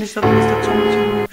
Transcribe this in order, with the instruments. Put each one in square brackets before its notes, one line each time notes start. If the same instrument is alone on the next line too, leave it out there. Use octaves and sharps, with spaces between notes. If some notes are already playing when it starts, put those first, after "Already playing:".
[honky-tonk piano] A1 D2 [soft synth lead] A4
[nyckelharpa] G#4